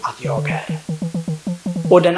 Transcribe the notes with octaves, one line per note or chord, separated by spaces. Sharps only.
C#3
D3
D#3
D#3
D#3
E3
E3
D#3
F3
F3
E3
D#3